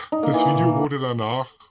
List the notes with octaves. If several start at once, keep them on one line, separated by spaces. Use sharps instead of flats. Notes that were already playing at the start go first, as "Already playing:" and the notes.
D#4
A#3
E3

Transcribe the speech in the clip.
Das Video mhm. wurde danach